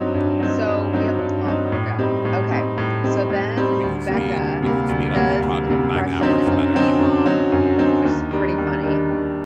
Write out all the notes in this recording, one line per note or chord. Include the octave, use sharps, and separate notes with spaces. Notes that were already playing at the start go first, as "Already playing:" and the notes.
Already playing: G2 F#3 C4 D#4
G2
F#3 C4 D#4
G2
F#3 C4 D#4
G2
F#3 C4 D#4
A2
G3 C4 D#4
A2
G3 C4 D#4
A2
G3 C4 D#4
A2
G3 C4 D#4
D2
C3 G3 A#3
D2
C3 G3 A#3
D2
C3 G3 A#3
D2
C3 G3 A#3
F#2
D3 F#3 C4 D#4
F#2
D3 F#3 C4 D#4
F#2
D3 F#3 C4 D#4
F#2
D3 F#3 C4 D#4
D#2
D#3 G3 D4
D#2
D#3 G3 D4
D#2